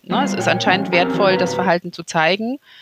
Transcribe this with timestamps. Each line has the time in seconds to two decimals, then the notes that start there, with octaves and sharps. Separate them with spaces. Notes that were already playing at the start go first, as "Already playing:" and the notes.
0.11 G3 B3 F4 C5
0.37 A#2 C#5 G5
0.67 F3 G3 C#4
0.93 F2 C4 C#4 G4 A#4 A#5
1.14 F3 D#4 F#4 A#4 C#5
1.28 G#2 C#3 B4 A#5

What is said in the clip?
Ne? Es ist anscheinend wertvoll, das Verhalten zu zeigen,